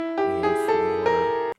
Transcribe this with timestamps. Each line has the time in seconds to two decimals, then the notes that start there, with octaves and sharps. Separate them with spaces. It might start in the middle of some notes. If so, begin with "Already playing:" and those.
Already playing: E4
0.18 G4
0.43 G#4
0.68 A4
1.06 A#4